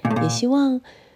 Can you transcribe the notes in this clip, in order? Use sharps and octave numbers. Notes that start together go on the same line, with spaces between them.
A#2
A2
A#2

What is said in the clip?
也希望，